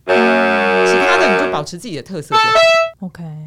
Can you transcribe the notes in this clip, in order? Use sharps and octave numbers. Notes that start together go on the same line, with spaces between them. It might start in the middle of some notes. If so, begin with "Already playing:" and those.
F#2
A4
E5